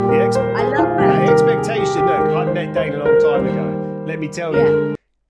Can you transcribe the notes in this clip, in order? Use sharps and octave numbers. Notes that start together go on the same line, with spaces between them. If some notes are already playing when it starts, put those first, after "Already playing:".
Already playing: A#2 G3 A#3 G4
A#4
C5
A#4
G#4
F4
C3 D#3 G3 A#3 G4
A#4
G#4
G4
G4
D#3 G#3 A#4
C5
C5
A#4
D#3 G3 A#3 C5
D3 G#3 A#4